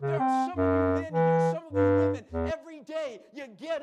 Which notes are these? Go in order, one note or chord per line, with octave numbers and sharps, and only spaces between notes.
C#3
C4
F#2
E3
G2
E2